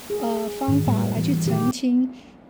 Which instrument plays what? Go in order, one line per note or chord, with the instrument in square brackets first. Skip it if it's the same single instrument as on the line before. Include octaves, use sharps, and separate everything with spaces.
[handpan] G#4
[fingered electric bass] G#2 D#3
[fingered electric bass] A2 [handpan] F#3 G3 B3
[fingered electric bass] E3 C4
[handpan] A#2 D#3 G4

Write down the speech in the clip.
呃方法来去澄清。